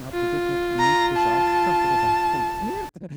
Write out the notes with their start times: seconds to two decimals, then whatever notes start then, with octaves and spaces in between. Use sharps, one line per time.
0.13 F4
0.79 A#5
1.17 A5